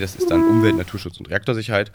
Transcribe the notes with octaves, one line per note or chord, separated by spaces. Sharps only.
F#4
F4
E4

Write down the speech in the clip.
Das ist dann Umwelt, Naturschutz und Reaktorsicherheit.